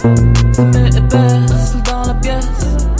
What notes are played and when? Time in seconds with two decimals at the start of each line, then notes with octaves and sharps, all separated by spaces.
0.04 A#2
0.58 B2
1.14 B2